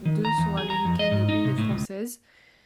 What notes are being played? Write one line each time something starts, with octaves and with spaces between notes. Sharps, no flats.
D#3
A#5
E2
G#4
A#5
F2
D#5
G#2
D#4
C3
A2
C#2